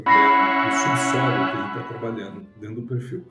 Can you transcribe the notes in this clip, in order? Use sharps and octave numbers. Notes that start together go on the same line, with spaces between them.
C#4 E4 F#5 B5 A#6 C7